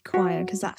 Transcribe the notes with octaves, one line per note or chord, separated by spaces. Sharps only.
F#4